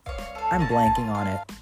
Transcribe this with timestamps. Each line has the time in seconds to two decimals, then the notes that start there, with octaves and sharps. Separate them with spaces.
0.06 C#5 F5
0.35 A4 F5
0.59 A#3 C#4 A5
0.95 F4
1.15 F5